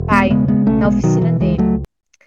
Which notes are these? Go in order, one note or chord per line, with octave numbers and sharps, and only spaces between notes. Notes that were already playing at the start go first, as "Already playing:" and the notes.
Already playing: E1
G#3 B3
C#3 G#3 B3
G#3 B3
B1 A3 C#4
G#3 B3
B2 D#3 F#3
E3
C#2 E3 G#3
F#3 A3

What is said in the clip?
pai na oficina dele.